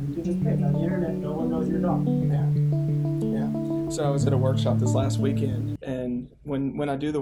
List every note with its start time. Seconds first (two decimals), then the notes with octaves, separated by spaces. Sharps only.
0.25 F#3
0.42 D3
0.59 F#3
0.74 D4
0.91 D4
1.08 F#3
1.24 F#3
1.40 B3
1.58 F#3
1.74 F#3
1.91 D3
2.07 B3
2.22 D3
2.40 D3
2.56 D3
2.72 E4
2.89 D3
3.05 E4
3.22 A3
3.38 D3
3.55 E4
3.70 E4
3.87 E4
4.04 D3
4.20 A2
4.36 A2
4.54 A3
4.70 A2
4.86 D4
5.03 A2
5.19 A3
5.36 A2
5.52 A2